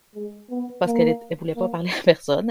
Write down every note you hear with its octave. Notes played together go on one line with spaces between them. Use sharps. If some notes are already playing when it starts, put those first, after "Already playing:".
G#3
B3
A#3
A#3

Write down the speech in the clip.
Parce qu'elle ne voulait pas parler à personne.